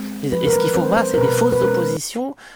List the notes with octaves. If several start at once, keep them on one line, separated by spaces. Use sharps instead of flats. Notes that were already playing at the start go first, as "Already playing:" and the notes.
Already playing: G#3 C4
F3 B4
A#4
B4
G#3 C4 C5
C5
A#4
B2 B4
B4
G#3 C#4 A#4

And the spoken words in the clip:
et ce qu'il faut voir, c'est des fausses oppositions